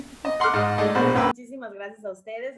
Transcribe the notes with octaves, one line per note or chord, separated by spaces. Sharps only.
D#5
F#5 C6 D6 F6 F#6
G#2 D#5
G#3 A3 D#4 D5 D#5
A#1 B2 F#4 C5 B5
A#1 F#2 A#3 B4 G5 E6